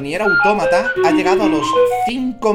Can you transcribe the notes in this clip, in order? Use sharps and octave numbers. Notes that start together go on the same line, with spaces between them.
F6
G#5
C5
F#6
F#4
D#4
F#4
D#4
C6
B4
F#5